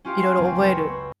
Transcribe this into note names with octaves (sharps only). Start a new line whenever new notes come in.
C#4 F4 G4 F5
F5 C7
C#2 F#2 F#3 A#3 C4
B4 C#5 B5 E6 G6 A#6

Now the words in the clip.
いろいろ覚える